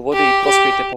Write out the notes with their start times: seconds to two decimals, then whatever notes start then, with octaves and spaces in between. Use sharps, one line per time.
0.13 G4
0.45 G4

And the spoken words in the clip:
vode i prospijete po